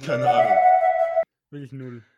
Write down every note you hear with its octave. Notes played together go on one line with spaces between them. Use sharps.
D5
F#5
E5
F#5
F#5
E5
E5